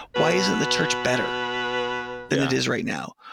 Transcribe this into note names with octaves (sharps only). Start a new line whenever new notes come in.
B2 B4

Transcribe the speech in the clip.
Why isn't the church better than Yeah. it is right now?